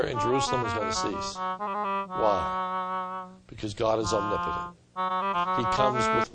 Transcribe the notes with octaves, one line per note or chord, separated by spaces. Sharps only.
D4
C#4
B3
A#3
A3
F#3
G3
F#3
G#3
G3
G#3
G3
F#3
F3
F#3
F#3
G3
F3
F#3
F#3
G#3
A3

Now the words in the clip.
in Jerusalem is going to cease. Why? Because God is omnipotent. He comes with